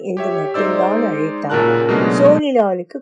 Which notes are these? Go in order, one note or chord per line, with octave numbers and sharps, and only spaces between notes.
G4 C#5 E5
G#3 D#4 C5 D5 E6
A#2 C#3 F#4 A#4 A5 F#6
B2 F#3 G#3 A3 D4 F#4